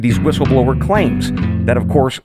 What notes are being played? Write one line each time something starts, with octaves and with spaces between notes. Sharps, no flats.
E1 F#2 A#2
D2 B2 E3 F3
F#1 G2 B3
F2 A2 F3